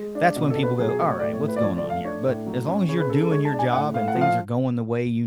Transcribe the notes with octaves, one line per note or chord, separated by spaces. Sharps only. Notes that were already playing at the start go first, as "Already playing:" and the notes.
Already playing: G#3
D4
B2
A4
B2
B4
F#3 G#4
G#4
A3 A4
C#5
A2 D5
C#5
A2
B4
D5
F3 C#5
D5
A3
F5
D4 C#5
A2
F#3
C#4
C#3 C#5
B4
C#3 A4
A4
G#3 C#5
A5
D4
G#5
A2 F#5
A2 F5
F#5
F3
F5